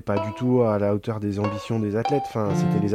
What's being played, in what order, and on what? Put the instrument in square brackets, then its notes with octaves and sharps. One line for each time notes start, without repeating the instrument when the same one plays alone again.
[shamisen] E4
C#5
G5
[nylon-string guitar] D3 F3